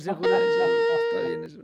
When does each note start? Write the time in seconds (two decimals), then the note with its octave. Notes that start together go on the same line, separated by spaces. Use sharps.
0.24 A#4